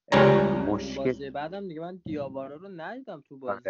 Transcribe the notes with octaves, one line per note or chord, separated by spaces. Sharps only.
C#2 G3 C#4 C#5 A#5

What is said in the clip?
مشکل بازی بعدم دیگه من دیاوارا رو ندیدم تو بازی.